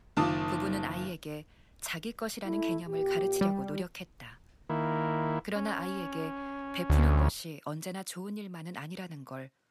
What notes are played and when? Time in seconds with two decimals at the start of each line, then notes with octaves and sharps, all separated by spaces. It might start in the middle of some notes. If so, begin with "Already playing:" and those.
0.17 F#1 D#3 F4 A5 D6 D#6
2.45 A3 E4
2.87 A#2 G4
3.41 G3
4.70 D#3 A#3 E4
5.55 C#4
6.90 D2